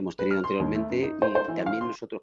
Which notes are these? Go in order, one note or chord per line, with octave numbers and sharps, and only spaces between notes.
B4
F6
C6
D#2
A3
F#2
D#4
C5
C5
E3
F5
C6